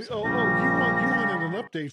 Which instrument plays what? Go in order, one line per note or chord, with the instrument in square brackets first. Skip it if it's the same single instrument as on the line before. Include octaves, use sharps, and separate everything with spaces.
[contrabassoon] A#1 [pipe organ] C#3 G3 [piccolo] A#6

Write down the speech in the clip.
so. oh, oh! You want you wanted an update